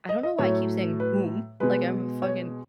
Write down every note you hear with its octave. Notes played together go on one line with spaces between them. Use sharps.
D#5
D#5
A2 F#3 A3 C#5
B4
B2 G#3 B4
C#5